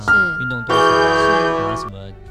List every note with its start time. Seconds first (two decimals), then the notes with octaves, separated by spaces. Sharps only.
0.08 F6
0.69 E3 F#4 G#4 D5 G6